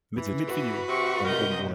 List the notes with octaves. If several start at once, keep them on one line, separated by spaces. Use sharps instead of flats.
E3
F#4 B4
C3 C#6
C3 A#4 D#5 G6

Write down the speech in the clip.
Mit, mit Video. Ähm, oben ohne.